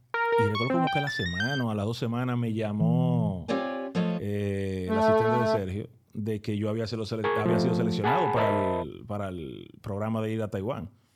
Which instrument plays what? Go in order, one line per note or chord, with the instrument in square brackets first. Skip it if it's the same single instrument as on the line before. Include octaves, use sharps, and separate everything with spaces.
[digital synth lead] A#4
A#4
C#6
C4
G5
A6
A#6
G6
[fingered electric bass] E3
[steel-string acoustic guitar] C4 F4 G4 C#5 D5 G#5
F3 A3 F4 A4 C#5 D#5
[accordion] A3
[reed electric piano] G#4 A#4 C#6 G#6
F3 A3
G#4 F#5 G#5 A5 B5
A#4 C5 D#5 E5 A5 B5